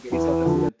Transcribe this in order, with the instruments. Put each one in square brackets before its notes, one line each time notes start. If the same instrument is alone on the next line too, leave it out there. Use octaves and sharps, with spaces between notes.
[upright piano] E2 [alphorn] E3
[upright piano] D3 F3